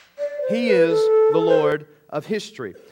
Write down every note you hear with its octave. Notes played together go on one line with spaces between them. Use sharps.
D5
C5
B4
A4
C5